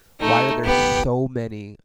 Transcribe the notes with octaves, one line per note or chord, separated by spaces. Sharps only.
A3 D#4
B3 G4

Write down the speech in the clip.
why are there so many?